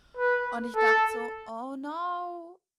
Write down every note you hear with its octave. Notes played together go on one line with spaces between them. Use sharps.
B4
A4